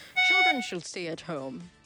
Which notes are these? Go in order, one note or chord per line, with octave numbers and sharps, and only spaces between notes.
F#5